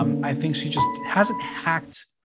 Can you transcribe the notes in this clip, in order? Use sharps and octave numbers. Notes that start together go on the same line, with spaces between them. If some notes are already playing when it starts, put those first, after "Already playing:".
Already playing: D3 A#3 C#4
B5